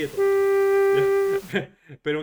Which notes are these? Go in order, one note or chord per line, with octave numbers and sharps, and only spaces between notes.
G4